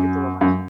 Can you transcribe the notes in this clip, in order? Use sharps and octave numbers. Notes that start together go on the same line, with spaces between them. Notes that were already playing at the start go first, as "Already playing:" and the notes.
Already playing: F#2
F#2